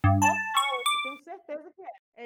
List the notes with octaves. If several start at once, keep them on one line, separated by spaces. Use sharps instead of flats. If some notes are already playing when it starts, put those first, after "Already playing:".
G2
A5
C#6
D6